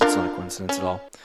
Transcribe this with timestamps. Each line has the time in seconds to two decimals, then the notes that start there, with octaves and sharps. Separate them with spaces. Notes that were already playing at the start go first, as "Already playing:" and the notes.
0.01 D4 F4 A#4
0.69 C#4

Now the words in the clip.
It's not a coincidence at all.